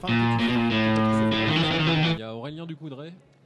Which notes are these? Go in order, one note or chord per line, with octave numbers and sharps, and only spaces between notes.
A#2
A#2
B2
A#2
A2
A2
D#3
E3
D#3
E3
D#3
E3
D#3
E3